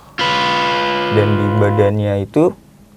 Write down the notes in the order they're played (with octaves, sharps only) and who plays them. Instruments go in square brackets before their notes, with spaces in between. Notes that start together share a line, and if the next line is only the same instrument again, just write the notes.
[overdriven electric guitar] F4 B4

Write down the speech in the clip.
Dan di badannya itu